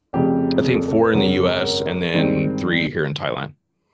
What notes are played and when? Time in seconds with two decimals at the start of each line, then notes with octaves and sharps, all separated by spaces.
0.13 F1 F2 C#3 G4
0.64 G#4
0.75 A4
0.88 A4
1.01 B4
1.13 G#1 F#2 C#3 A#4
1.63 A#4
2.14 G2 D#3 G#3 C4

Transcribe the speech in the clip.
I think four in the U.S. and then three here in Thailand.